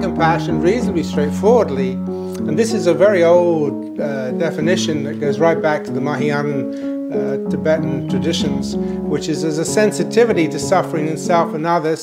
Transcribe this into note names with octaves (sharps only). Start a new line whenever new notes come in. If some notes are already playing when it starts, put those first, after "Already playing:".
Already playing: D#2
D#3
D#2
F#2
F#2
F#2
F#2
F#3
A2
F#4
A2
A3
D#4
A3
F#3
A2
A2
G#3
G#3
B2
A3
C#4
C#4
G#3
F#2
D#3
F#2
C#2
F#3
F#3
F#3
C#3
G#3
C#3
C#3
F#3
A3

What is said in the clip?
compassion reasonably straightforwardly. And this is a very old uh, definition that goes right back to the Mahayana uh, Tibetan traditions, which is as a sensitivity to suffering in self and others.